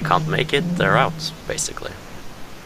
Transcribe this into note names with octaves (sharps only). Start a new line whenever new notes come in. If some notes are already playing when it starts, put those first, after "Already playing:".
D#3
F3
D#3